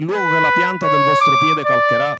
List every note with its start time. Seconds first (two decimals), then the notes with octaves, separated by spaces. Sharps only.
0.14 B4
0.83 C#5
1.21 D6
1.66 D5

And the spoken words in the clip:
luogo che la pianta del vostro piede calcherà